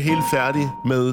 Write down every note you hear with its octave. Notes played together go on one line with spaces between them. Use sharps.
A#2 F3 A3 C4 A#5
G2 D3 A3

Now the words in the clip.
helt færdige med